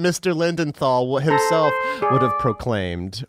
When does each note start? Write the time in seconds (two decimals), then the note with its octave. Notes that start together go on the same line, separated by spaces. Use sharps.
1.30 A4 C5 A#5
1.62 C5
2.02 G#4 D5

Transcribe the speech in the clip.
Mr. Lindenthal himself would have proclaimed.